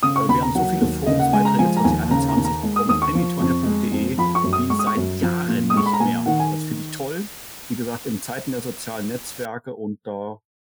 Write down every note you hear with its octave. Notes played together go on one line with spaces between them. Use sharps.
C#3 D#6
C#6
D#2 B5
A#5
F#3 F#5
D#2
C#3 D#5
F#5
G#3 G#5
A#5
F3 G#5
A#5
D#2 G#5
C#3 A#5
A#5
D#2
A#5
G#3
D#6
D#2 D#6
C#6
F3
F2
G#3
F2
F3 B5
C#6
F#2
D#6
G#3 C#6
D#6
C#6
F#2
F3
A#2
D#6
G#3 C#6
B5
A#5
A#2 G#5
D#3 F#5
G#5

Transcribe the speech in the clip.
Äh, wir haben so viele Forumsbeiträge 2021 bekommen auf planeturnia.de wie seit Jahren nicht mehr. Und das finde ich toll. Wie gesagt, in Zeiten der sozialen Netzwerke und da